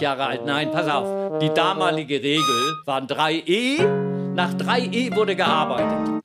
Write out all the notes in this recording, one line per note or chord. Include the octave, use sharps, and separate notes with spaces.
A#2
D#4
G3
D#3
D#3
D#6
C#3 F#3 B4
F5
G3 A#3
D#3 A3 D#4